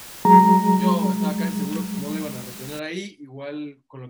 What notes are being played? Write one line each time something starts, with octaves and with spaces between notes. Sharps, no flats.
F#3 G#3 A#5